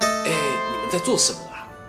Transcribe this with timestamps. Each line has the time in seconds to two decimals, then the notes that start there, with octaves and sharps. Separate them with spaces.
0.01 A3 A4 D#5
0.34 C5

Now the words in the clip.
：“哎，你们在做什么啊？”